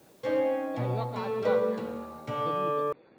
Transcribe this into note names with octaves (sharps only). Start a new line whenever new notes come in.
C4 C#4 D#4
B2
A3
G3 B4
D#2
D3